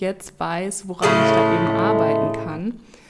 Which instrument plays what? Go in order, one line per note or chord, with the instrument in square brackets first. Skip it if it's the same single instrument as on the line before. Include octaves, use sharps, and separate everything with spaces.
[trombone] A2 [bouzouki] C#3 G#3 A3